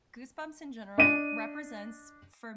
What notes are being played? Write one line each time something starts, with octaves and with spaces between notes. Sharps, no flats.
D4 D#5 D#7